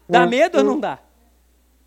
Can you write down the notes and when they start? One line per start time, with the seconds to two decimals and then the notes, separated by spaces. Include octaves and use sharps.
0.11 F3
0.55 G#3